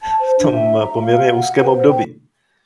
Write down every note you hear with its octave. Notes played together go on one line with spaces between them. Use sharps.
A5
C5
D4
E5
A#5
F5
F#5
B4
C5
G5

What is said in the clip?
v tom poměrně úzkém období